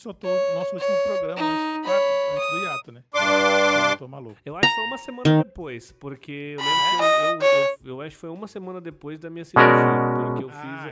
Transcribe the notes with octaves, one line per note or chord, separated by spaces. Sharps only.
C#5
C#5
D#4
C#5 B5
D#6
G2 D4 C6 D6
A#5
D#3
B5
D#5
C#5
B2 G#3 C#4 F#4 A#4 D5